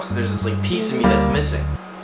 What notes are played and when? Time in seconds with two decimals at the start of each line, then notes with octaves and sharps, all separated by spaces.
0.10 G2
0.41 G2
0.73 A3
1.03 D2 G3 A#3
1.35 D2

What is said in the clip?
So there's this like piece of me that's missing.